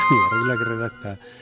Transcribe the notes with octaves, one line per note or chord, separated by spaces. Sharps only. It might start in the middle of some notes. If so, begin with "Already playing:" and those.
Already playing: C6 D#6
F6
F#6
F6